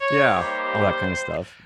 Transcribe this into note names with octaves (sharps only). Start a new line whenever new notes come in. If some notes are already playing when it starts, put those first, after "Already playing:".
Already playing: C#5
G3 A#3 D#4 G4 C5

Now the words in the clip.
yeah all that kind of stuff.